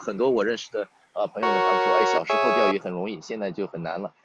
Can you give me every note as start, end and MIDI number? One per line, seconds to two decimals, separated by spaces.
1.43 2.18 66
1.43 2.18 70
1.43 2.18 73
2.30 2.71 68
2.30 2.71 73
2.30 2.71 76